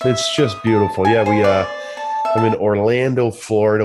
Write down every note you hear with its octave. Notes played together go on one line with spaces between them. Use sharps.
E5
D#6
A5
G#5
C5
D5
A5
E5
A5